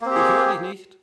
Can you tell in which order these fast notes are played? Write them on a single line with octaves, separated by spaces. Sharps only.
A#3 C4 G4 G#4